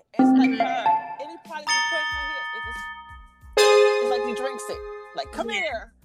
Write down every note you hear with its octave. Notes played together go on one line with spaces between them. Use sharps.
C4
D7
F5
A5
A#5 D#6 A6 C#7 G7
G#4 C5 D#6 A6 C7